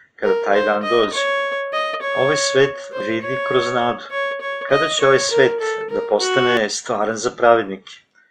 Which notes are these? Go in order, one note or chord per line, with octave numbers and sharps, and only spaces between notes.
A#4
C5
D#5
C#5
D#5
C#5
C5
C#5
C#5
C#5
D#5
C#5
A#4
A4
A#4
F#4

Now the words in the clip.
kada taj dan dođe. Ovaj svet vidi kroz nadu. Kada će ovaj svet da postane stvaran za pravednike?